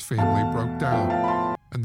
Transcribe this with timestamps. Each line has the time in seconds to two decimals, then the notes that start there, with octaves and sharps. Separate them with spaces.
0.18 E2 B2 A3 F5 A5
0.83 F5
0.91 A2 F3 B3 E5 G5
1.10 F5 A5
1.24 B5
1.28 A5 C6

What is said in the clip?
family broke down and